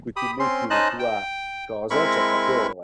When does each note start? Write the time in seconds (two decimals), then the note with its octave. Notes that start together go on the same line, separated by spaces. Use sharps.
0.16 G4 B5 D#6
0.40 C4 C#4 C6
0.70 C#4 D#4 C5 D#5 A5 F#6
0.99 G5
1.90 G#3 C4 E4 A#4 B5 C#6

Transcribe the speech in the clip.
cui tu metti una tua cosa, cioè proprio